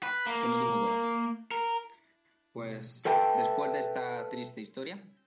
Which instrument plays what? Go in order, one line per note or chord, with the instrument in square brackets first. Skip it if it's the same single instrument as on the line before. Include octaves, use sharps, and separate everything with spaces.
[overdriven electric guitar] B4
A#3
A#4
[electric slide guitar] A4 B4 E5 G5 A5